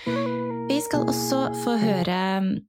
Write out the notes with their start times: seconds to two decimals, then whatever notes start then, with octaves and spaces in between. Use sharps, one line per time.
0.06 B2 A#3 E4 B4
0.16 C#5
0.26 B4
0.51 A#4
0.94 B2 A#3 E4 G#4
1.82 C#3 F#3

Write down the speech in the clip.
Vi skal også få høre